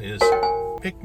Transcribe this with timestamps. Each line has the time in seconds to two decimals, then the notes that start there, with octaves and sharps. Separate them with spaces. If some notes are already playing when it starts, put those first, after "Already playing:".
0.21 F#4 A#4 C#5 G#5
0.32 G5
0.43 G#5